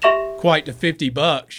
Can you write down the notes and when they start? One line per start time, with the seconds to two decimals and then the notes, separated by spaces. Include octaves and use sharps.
0.02 G4 E5 C#6 A#6 E7 F7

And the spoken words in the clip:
quite to 50 bucks.